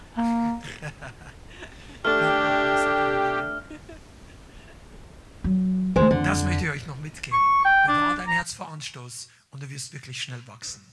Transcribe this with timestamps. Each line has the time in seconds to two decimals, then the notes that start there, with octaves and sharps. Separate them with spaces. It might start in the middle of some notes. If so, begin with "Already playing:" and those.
0.17 A#3
2.05 A3 D4 G4 F6
5.44 F#3
5.96 D#3 G#3 A3 C5
6.11 F2 D3
7.33 C#6
7.65 G5
7.88 D4
8.28 A#5